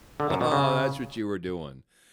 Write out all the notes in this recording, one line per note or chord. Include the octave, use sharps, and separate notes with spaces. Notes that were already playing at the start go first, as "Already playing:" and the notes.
D3
F#2
B2
C#3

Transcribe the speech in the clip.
Oh that's what you were doing.